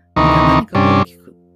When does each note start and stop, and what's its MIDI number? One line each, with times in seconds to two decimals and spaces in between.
0.16 0.59 38
0.16 0.59 48
0.16 0.59 51
0.16 0.59 52
0.16 0.59 63
0.16 0.59 85
0.75 1.02 43
0.75 1.02 48
0.75 1.02 55
0.75 1.02 61
0.75 1.02 62